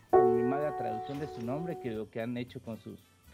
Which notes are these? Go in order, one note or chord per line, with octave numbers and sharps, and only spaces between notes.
F#4 A4